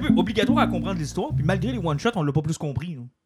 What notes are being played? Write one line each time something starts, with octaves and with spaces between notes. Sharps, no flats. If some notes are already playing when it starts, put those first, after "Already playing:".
Already playing: A#1
A3 C4
C4
A#1 A#2 A#3 D4
D2 C3